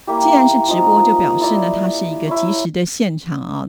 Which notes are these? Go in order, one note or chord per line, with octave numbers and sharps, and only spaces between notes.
A#3 E4 G4
F3 D#4 F5
E4 D5 A#5
E4 C#5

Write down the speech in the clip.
既然是直播，就表示呢，它是一个即时的现场啊。